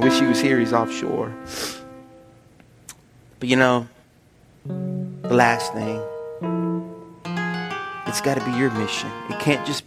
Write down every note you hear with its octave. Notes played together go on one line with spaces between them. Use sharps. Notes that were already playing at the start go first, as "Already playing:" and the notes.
C4 E4
C#3 F#3
F#3 A4 D#5
A#4 E5 F#5 G#5 B5
A#4 D#5
F3 E4 A4
F3
G#4
F#5
G4
G#3
F#4
C4
A#3
F4
G#3
F4